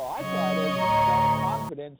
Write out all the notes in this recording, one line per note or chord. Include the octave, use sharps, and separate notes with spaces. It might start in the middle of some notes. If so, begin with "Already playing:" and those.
C#3 F#3 C#5 D#5
A1 D2 A#5